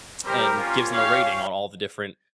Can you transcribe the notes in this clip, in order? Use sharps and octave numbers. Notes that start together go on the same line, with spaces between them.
G3 C4 G4 A#4
A#3 C#4 F4
C#4 G4 C#5 F5